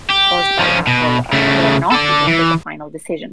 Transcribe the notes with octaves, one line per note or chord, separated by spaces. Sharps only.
G4
F3 C#4
B2
C#3 A3
A4 D5
E3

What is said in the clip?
caused by Apple uh, or not, we will take a final decision.